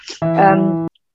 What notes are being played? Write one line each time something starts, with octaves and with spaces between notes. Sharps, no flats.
E3 E5
E3